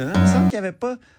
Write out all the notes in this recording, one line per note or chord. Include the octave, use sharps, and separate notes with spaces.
F#2